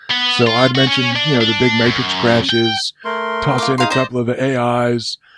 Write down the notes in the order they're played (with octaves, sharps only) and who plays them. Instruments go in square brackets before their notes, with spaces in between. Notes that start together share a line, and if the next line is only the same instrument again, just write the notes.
[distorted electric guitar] B3
F4
F#4
C#4
D4
D4
F#2
G5
[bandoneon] A3 A#4 C6
[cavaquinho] F4 D6
[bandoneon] D#4 [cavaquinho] G#4 F5 C6
[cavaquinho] C5 D5 D#5